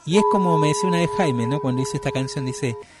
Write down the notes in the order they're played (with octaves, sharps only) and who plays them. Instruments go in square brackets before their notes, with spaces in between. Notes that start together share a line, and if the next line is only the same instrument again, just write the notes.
[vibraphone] G#4 A5 B5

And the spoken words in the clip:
Y es como me decía una vez Jaime, ¿no? Cuando hice esta canción, dice...